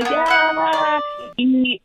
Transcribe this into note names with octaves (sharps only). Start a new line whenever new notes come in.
A#3 B3
D#5 E5 F#5
D5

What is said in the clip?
ya. Y